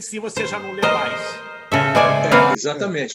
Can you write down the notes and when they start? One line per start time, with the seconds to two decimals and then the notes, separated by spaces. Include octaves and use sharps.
0.37 C5
0.82 A#4 C5 D#5
1.72 C#3 A4 E5
1.95 G#3 C5 D5 G#5
2.31 C#3 F#3 A#3 C4 B4 F5